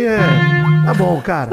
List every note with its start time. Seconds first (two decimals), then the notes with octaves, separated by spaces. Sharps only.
0.17 D3 E3 F4
0.58 D#3